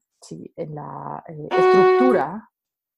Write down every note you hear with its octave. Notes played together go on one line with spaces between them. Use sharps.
F#4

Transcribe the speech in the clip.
en la eh, estructura,